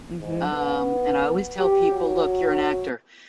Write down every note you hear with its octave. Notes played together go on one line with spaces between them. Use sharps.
G#2
B3
G4
F#3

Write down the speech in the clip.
Mm-hmm. Um, and I always tell people, look, you're an actor.